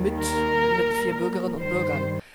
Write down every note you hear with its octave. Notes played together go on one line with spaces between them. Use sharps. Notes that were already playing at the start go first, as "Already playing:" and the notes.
Already playing: D#2 D#3 G3
A#4
A#2 G3
G2 D#3 G3 C5